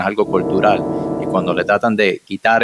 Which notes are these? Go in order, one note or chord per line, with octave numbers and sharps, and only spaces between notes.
C2 F#2 D3 D#3 A#3 E4